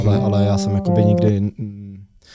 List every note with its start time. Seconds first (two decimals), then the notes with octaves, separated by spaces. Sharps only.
0.10 G3
0.85 F3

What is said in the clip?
ale, ale já jsem jakoby nikdy